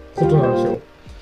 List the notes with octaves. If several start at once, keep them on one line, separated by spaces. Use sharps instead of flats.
G4
G3 F4
G4
A#2 C5
A#2 F4